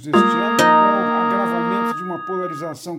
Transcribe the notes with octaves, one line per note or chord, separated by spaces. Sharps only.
G3 G#3 A#3 F4 D#6 G#6
F3 D#4